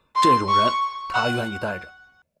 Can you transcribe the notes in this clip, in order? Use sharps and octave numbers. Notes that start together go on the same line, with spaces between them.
C6
C#6
F#5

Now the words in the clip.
这种人他愿意带着。